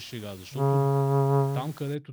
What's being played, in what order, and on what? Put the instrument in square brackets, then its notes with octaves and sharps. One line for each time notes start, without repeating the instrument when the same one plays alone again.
[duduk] C#3